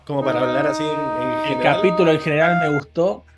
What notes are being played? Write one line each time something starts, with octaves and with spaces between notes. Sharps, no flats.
D#4
F5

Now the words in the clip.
Como para hablar así en, general. El capítulo en general me gustó.